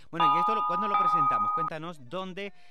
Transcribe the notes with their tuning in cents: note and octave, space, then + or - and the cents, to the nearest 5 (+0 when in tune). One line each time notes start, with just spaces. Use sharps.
G#5 +25 B5 -5 D#6 -20
G#5 -25 D#6 +0